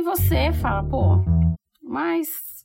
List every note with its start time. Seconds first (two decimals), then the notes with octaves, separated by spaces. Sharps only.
0.18 F#1
0.31 D#2
0.59 D1
1.00 F#2
1.26 E2